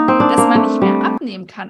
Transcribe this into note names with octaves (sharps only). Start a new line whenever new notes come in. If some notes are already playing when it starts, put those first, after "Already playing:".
Already playing: A#3 D#4
C4
D4
A#3
A3
G3